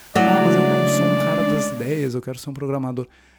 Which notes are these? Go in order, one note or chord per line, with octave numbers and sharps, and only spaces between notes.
C#3 F#3 G#3 A3 D4 E4 D5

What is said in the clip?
Ah, mas eu não sou um cara das ideias, eu quero ser um programador.